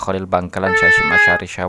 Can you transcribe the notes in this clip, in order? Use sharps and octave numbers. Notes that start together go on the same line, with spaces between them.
A4
G#4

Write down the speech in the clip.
Khalil Bangkalan Syashim Asyari Syekh